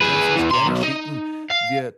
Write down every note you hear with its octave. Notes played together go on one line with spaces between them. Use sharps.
G#4 B4
E2 E3
A#5 C6
B1
D#4
F5